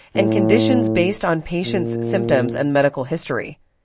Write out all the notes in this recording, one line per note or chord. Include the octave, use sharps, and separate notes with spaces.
A2
A#2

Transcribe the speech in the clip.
and conditions based on patients' symptoms and medical history.